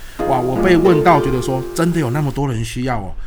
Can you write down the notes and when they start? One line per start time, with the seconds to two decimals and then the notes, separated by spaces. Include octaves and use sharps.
0.19 E2 D#4 F4 G#4
0.55 A#2 F3 G#3
0.85 F4 A4 A#4
1.08 F4 G4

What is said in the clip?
哇，我被问到，觉得说真的有那么多人需要哦。